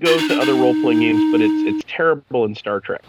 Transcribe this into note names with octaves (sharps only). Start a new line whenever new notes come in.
F4
D#4
D4
D#4